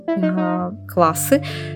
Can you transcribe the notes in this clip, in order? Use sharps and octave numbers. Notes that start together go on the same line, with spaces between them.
E4
D#4
D#4